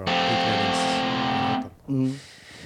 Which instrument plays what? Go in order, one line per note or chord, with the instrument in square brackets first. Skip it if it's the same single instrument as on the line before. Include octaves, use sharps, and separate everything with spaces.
[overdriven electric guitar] A3 C4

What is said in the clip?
då? Utredningsenheten. Mm.